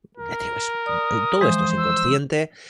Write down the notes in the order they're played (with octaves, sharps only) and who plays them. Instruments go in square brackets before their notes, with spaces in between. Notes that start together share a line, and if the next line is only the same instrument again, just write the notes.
[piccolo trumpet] A#4
[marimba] D5 [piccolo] D#6
[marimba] E3 F3 G#3 [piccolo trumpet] C5
[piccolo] E6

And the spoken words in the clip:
Ya te digo, eh, todo esto es inconsciente